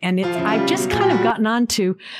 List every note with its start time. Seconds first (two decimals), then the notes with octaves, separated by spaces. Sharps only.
0.23 F3 F4
0.35 C#3 E4
0.47 G3 F4
0.66 B2
0.81 F#3
0.91 A#2 G#4
1.01 G4
1.10 G3 F#4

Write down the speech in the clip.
And it, I've just kind of gotten onto